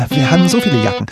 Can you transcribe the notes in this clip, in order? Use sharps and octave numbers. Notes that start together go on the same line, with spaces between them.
C4
B3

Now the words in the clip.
Wir haben so viele Jacken.